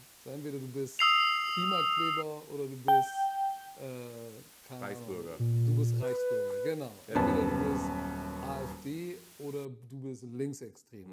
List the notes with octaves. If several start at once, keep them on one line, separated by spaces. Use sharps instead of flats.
D#6 E6 C7 F7
G5
A#2
B4
D#1 F#2 B3 A5